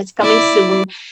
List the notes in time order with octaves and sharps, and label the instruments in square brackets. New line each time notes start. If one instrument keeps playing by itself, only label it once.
[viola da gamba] E4 D5